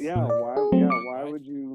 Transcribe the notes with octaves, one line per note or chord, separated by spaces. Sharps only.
A#2
D5
G#4
F#3 A3 C4
D6 C#7